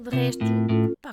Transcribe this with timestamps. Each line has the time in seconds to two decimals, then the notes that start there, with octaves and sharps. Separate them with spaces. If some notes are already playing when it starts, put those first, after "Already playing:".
0.13 C3 C4 F4 A#4
0.41 A2
0.69 A2 C#4 F4 A4